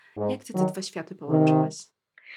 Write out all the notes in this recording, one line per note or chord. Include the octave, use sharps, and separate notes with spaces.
G#2
D#3 F#3
C3 D#3